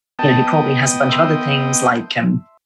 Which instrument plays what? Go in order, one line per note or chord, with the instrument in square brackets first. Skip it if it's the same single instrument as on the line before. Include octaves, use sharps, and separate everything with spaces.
[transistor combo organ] B3 D#5 G5 [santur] A5
[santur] E5 C6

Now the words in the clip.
you know, he probably has a bunch of other things like um,